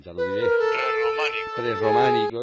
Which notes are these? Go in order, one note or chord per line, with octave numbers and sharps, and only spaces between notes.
B4
B4
A#4
A4
A4
G#4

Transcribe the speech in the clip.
ya lo diré. Prerrománico. Prerrománico,